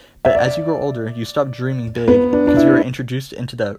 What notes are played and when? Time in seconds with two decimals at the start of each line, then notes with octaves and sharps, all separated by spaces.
0.25 E5
0.35 D5
2.08 B3
2.33 D4
2.47 D4
2.57 E4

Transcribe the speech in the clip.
But as you grow older, you stop dreaming big because you are introduced into the